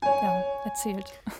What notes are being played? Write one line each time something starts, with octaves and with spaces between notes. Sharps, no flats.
C#5 G#5